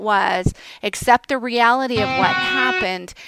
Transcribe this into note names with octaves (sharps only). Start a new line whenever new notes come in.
C4
F#4